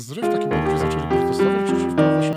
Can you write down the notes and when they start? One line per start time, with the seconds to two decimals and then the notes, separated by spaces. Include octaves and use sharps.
0.22 G#3 F4
0.51 D#2
0.65 G4
0.80 D#2
1.10 F2 G4
1.39 G3
1.68 F2
1.98 D#3 D5